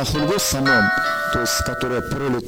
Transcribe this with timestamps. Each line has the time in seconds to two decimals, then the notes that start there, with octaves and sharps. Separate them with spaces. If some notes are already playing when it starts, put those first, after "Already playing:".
0.15 C5 D#5
0.66 E5 F#5 C#6 E6 F#6 A#6
1.04 D5 E5